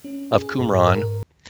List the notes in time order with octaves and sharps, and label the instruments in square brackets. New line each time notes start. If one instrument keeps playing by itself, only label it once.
[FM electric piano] C#4
G#4
G#2
A#4